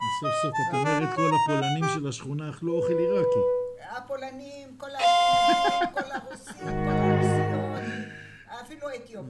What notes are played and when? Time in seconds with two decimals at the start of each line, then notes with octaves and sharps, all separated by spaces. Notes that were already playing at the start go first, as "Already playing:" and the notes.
0.01 B5
0.24 D#5
0.54 A5
0.73 G#4
0.84 D4
1.01 F#4
1.17 C#5
1.32 A#5
1.48 D#4
1.62 F#5
1.82 G4
2.69 B4
4.99 F5 C6
6.60 G#2 D#3 F#4